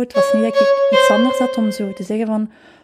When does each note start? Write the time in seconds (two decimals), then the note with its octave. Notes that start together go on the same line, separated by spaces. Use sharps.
0.15 C#5
0.54 C#5
0.93 C5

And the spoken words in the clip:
Het was niet dat ik iets anders had om zo te zeggen van,